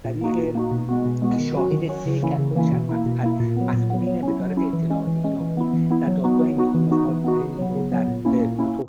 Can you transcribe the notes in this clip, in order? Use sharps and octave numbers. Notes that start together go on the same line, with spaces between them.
A#2
A#3 D#4 F#4
A#2
A#3 D#4 F#4
B2
G#3 B3 F#4
B2
G#3 B3 F#4
D#3
F#3 C#4 F#4
D#3
F#3 C#4 F#4
C#3
E3 A#3 C#4 E4
C#3
E3 A#3 C#4 E4
B2
A#3 E4
B2
A#3 E4
A#2
F#3 B3
A#2
F#3 B3
F#3
C#4 E4
F#3
C#4 E4
E3
G#3 C#4
E3
G#3 C#4
E3
B3 E4
E3
B3 E4
F#3
B3 D#4 F#4
F#3
B3 D#4 F#4
E3
B3 D#4 F#4
E3
B3 D#4 F#4
C#3
F#3 B3
C#3
F#3 B3
A#2
A#3 C#4 E4
A#2
A#3 C#4 E4